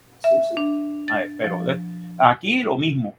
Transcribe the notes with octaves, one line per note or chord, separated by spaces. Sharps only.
E5
D4
A6
F3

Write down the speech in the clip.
Sí, sí. A ver, pero aquí lo mismo.